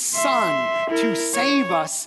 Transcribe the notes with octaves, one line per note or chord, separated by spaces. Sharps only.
E5 C6
E4 A#4
C#5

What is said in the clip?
son to save us